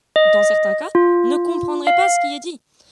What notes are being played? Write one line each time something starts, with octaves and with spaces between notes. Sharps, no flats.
D#5
F4
F5